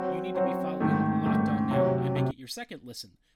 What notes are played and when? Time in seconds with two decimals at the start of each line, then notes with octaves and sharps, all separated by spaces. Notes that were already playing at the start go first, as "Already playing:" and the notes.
Already playing: F#3 C4 F#4
0.34 F#3 C4 F#4
0.80 G#2 D#3 A3
1.25 G#2 D#3 A3
1.71 C3 F#3 C#4 F#4
2.16 C3